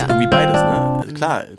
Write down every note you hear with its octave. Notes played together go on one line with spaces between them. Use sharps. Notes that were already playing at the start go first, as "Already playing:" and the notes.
Already playing: C3
F4
D#3 G3 C4
D4
C3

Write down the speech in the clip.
Mhm. ist irgendwie beides, ne? Also Klar,